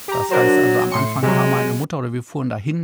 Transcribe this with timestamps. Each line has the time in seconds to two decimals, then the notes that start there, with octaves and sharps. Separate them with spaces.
0.08 G4 A#5
0.31 F#3 D4 A#4 C5
0.91 A2 C6 C#7
1.23 C3 F#3 G#3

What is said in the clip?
Das heißt also, am Anfang kam meine Mutter oder wir fuhren dahin.